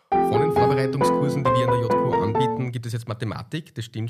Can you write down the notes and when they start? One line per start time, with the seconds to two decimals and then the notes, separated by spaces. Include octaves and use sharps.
0.12 F3 A3 C4 G4 G5
0.34 G#4 G#5
0.56 C3 G#4 G#5
1.01 F3 A3 C4 B4 B5
1.45 C3 C5 C6
1.68 B4 B5
1.90 F3 A3 C4 B4 B5
2.13 A#4 A#5
2.34 A#2 A4 A5